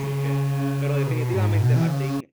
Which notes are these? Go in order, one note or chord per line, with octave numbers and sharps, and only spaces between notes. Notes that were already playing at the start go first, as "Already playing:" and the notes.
Already playing: C#3
B2
G#2
G#2
B2
E3
C#3